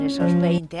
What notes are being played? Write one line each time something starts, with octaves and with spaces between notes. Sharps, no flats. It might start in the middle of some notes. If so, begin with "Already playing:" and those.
Already playing: C#4
F3